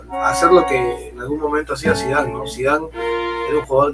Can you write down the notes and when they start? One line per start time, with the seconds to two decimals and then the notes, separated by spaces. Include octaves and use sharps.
0.10 C#4 F#5 A#5
1.85 A3 C#4
2.93 F4 A#4